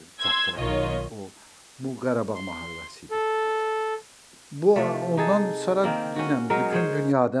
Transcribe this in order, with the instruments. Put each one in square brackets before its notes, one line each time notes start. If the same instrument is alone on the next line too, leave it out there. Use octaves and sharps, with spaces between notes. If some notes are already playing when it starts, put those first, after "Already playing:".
[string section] C6 E6 G#6
B1 D#3 F4 C#5 D#5
[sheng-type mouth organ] C6
A4
[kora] C3 F3 A3
D#4 G#4 A4
D#3 A#3 C4
C#4 F#4
F#3 G#3 D#4 A#4
G#4 C5 C#5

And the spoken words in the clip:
çatdıra bildim. O bu Qarabağ müharibəsi idi. Bu ondan sonra deyirəm, bütün dünyada